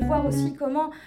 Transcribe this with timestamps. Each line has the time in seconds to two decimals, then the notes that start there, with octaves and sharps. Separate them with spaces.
0.01 C#2 B3
0.17 D4
0.26 C#3
0.33 C#4